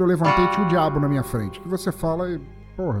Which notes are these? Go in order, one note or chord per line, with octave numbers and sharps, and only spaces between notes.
G3 F4 F#4